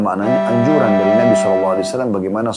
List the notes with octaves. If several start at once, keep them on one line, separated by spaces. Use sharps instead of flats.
G3 E5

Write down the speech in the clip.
maknanya anjuran dari Nabi SAW bagaimana